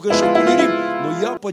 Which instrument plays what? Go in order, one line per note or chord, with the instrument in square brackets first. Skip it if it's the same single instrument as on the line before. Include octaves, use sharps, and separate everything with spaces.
[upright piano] F3 G#3 B3 [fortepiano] E4
[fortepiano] F4
E4
F4
E4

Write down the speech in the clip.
конечно, в Пелерим, но я по